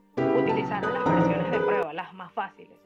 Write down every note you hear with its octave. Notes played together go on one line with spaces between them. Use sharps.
C#3 B3 E4 G4
B1 A5
B4 D#6 F#6
A#1 D#3 E3 D4 C5 A#5
C5 D5
G#4 B4